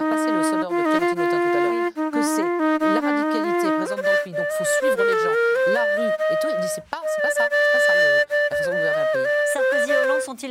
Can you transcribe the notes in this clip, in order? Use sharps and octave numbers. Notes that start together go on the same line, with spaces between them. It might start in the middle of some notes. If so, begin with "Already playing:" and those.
Already playing: D#4
F4
D#4
F4
F4
D#4
D4
D#4
F4
D#4
D#4
D4
D#4
F4
D#4
C5
C5
D5
D5
D#5
D5
C5
A#4
A4
A#4
C5
D5
D#5
D#5
D#5
D5
D5
D5
D5
D5
C5
D5
D#5
C5
D5
C5
D5
D5
C5